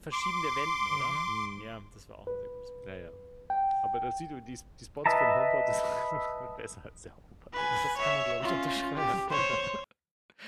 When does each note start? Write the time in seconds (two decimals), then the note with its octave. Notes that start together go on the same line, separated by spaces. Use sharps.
0.12 C6 D6
2.27 B4
3.50 G5
5.06 B4 D#5 E5 A5 A#5
7.53 B4 G#5
7.97 C#5 E5
8.42 C#4 F4
8.97 G4
9.30 C5 C#5